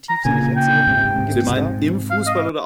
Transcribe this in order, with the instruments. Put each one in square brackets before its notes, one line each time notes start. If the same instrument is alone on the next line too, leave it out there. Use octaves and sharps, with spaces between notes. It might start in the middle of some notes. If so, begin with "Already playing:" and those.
[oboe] A#5
[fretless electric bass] A#2 C#3 [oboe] G#5
[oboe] G5
[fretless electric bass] G#2 C3
G#2 C3
G#2 C3
[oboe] F5
D#5